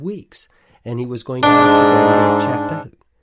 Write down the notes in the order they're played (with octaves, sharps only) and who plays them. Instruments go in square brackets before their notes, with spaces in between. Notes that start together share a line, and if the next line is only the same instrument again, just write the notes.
[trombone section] G#2 [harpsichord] D4